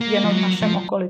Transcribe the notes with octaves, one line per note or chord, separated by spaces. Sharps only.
A#3
F3
F#3
F3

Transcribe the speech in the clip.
jenom v našem okolí,